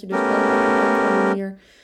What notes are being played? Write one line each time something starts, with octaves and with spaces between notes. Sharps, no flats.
A3 B3 C#4 G4 A#4